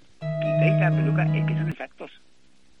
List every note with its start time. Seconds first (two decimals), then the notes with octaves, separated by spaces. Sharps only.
0.21 D#3 E5
0.45 D#5
0.56 D#3
0.61 C#5
0.69 D#5
0.92 F#2 C#5
1.27 G#3 B4